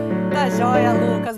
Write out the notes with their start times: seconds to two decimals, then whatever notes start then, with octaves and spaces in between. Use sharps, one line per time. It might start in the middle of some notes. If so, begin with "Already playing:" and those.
Already playing: A2 D4
0.10 F#3
0.31 F#3
0.52 A2
0.74 A2 D4
0.94 F#3